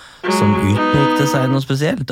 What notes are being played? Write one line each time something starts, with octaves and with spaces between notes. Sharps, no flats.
F#3 G#3
B3 D#4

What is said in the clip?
som utpekte seg noe spesielt.